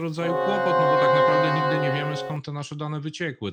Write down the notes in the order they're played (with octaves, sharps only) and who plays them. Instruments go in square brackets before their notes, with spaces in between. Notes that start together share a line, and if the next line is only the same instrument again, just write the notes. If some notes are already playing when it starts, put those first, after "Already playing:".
[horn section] C#3 F#4 [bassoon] C4 [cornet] C5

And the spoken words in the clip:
rodzaju kłopot, no bo tak naprawdę nigdy nie wiemy, skąd te nasze dane wyciekły.